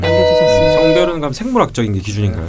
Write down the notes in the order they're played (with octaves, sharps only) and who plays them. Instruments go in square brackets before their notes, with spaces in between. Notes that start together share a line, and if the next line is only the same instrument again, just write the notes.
[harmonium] D#4 [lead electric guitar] B4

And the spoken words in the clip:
남겨주셨으면 성별은 그럼 생물학적인 게 기준인가요?